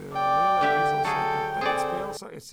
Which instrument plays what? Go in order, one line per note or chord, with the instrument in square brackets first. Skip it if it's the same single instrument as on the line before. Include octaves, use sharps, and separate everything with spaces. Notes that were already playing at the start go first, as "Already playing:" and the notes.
[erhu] D5 [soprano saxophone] G5
[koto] D3 G4 E5
[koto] F#3 G#4 [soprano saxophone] A4 [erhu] G5
[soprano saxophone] C4 [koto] G#4 A4 D5